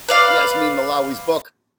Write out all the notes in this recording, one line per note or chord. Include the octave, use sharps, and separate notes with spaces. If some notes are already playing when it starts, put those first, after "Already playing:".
B4 D5 F5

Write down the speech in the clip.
Yasmin Nahlawi's book.